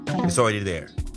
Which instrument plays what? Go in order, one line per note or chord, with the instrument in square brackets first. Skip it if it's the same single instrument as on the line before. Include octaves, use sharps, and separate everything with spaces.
[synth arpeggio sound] D3
F#3
B3
F3